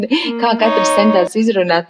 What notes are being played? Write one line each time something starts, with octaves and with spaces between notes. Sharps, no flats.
A#3
D#4 C#5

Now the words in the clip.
kā katrs centās izrunāt.